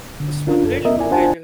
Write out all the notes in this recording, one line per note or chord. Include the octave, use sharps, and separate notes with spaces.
D3
C#4 D4 F4 A#4
F#2 A4
B3 C#4 A#4 D#5 E5
E4 D5 G#5
D4 F4 C5 F#5 G#5 A5